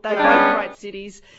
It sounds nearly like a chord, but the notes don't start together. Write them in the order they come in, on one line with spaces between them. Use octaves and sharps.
G#3 G3 D4 C#4 B3